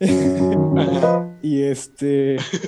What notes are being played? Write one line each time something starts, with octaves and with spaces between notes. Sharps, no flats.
F#2
F#2
F#2
D#3
F#2
F3
F3 B4 D#5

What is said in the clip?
Ajá. Y este,